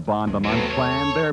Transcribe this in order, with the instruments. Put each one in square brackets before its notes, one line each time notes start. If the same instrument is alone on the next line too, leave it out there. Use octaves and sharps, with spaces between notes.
[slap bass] D#2 G#3
[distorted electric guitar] F#3 C4 [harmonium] A3 B3
[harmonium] A4 [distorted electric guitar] C#5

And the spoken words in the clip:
bond a month plan, they're